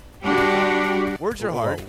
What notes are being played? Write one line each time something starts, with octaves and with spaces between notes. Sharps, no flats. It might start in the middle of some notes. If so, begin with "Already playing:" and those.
G3 D4 F#4 G4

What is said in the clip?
train of thought. Words are Oh, hard.